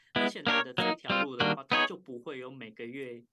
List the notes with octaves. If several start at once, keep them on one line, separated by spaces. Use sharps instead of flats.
G#3 B3 E4
A#3 D4 G4 A#4 C#5
F#3 A#3 D#4
G3 C4 F4
D#3 G3 A#3 D4 F#4
B3 D#4 G#4 C#5